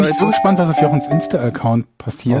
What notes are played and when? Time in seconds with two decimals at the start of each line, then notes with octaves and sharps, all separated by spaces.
0.11 D4 G5
0.22 A5
0.33 E5 G5
0.45 C5
0.73 G5
0.78 D4 D5 F#5
1.11 G4 E5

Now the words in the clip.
Ich bin so gespannt, was auf Jochens Insta-Account passiert.